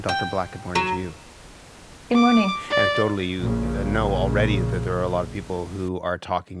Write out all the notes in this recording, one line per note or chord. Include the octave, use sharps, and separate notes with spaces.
G5
F#3
D6
D5
A#1 A#2 C#3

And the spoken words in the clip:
Dr. Black, good morning to you. Good morning. Anecdotally, you uh, know already that there are a lot of people who are talking